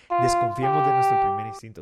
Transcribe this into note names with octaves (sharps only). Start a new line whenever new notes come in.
F4
G4